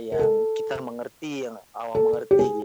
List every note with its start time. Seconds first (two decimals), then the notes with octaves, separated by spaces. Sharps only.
0.12 A#4
0.19 A4
1.95 A4
2.31 G4
2.39 G#4